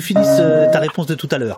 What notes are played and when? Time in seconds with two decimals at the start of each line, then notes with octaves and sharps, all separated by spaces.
0.16 C#3 D#5
0.44 E3 B3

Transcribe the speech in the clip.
finisses ta réponse de tout à l'heure.